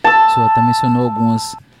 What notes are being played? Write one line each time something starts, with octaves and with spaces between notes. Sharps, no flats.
A5 E6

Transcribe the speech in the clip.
O senhor até mencionou algumas